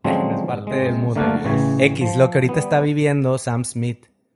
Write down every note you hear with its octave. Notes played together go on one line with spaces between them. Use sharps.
D3 F3 F#3 G#3 C4 C#4
C3 G#3
D3 A3 A#3 F5 F#5 A5
A1 C#3 E3 C#5
F3
G3 B3